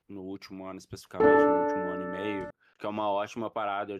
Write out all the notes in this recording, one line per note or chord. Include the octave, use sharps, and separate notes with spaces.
D4 A4